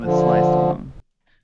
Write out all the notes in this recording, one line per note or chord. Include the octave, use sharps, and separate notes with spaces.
D3 F3